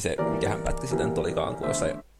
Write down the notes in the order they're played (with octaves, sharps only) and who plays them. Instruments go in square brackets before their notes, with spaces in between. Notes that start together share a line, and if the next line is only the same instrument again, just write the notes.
[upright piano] E2 E3 G3 A#3 A#4 D5
E2 E3 G3 A#3
E2 D3 A3 C5 E5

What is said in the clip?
se, mikähän pätkä sitä nyt olikaan, kun jossain